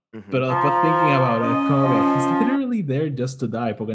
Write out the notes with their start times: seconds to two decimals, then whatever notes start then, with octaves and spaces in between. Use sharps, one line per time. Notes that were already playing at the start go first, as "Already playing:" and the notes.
0.49 F3 A#5
1.42 C#4 D#5
1.84 F3